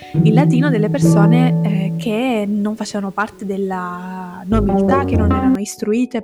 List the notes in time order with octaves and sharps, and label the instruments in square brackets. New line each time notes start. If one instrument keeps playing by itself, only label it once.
[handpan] D#3 E3 F#3
E3 A4 D5
[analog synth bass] G#1
G3
F#2
F2
C4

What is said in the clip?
il latino delle persone eh, che non facevano parte della nobiltà, che non erano istruite,